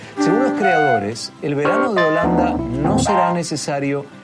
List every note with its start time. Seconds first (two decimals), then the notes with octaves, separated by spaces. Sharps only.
0.17 D4 G4
0.62 F5 F#5
1.65 D4 G4 C5 D5 C#6 F6
1.96 D#5 C6 A6
2.23 D#2 A3 B3 D4 D#4
2.57 B1 E4
2.85 D#2 A2 D3 E3 B3 C4
3.05 D#5 F5 G5 A5 A#5 C6